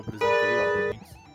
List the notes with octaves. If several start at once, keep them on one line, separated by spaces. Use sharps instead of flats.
G#4 A#4 B4 D5 D#6